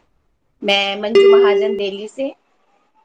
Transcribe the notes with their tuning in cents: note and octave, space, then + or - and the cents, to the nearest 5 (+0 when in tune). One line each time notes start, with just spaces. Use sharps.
G4 +20